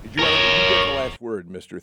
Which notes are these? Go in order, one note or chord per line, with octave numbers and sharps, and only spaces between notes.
A#4 C#5